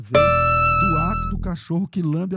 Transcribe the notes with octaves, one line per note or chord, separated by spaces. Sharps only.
E1 D5 E6